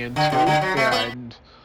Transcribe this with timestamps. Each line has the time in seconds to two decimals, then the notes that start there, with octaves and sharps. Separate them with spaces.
0.16 D3
0.32 B2
0.46 D3
0.61 F#3
0.77 A3
0.91 B3